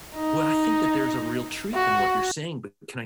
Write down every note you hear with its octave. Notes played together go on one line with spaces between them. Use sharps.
D#4
F#4